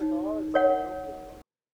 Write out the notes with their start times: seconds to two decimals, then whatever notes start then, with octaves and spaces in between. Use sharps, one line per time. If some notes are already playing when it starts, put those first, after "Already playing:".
Already playing: D#4 C#5
0.54 A#4 C#5 F#5